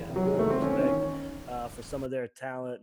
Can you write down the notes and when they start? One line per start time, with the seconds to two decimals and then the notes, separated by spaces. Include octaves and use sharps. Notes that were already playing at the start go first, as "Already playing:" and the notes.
Already playing: E2
0.09 C3
0.16 F#3
0.27 D#3 G#3
0.39 A3
0.44 E2
0.50 C4
0.61 D#2 C#4
0.79 D#3 C#4